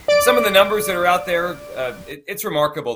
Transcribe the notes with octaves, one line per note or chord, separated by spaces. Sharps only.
D5 D7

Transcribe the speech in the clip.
some of the numbers that are out there, uh, it, it's remarkable.